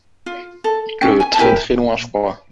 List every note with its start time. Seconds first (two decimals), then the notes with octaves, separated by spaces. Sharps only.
0.26 F4
0.64 A4
1.01 C#4 G5
1.20 G#5
1.34 A5
1.39 E4 G4 A#4 G#5